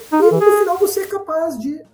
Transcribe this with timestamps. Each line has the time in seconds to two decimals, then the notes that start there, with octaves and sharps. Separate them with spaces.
0.12 D#4
0.22 F4
0.31 E3
0.41 G#4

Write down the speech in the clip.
e no final você é capaz de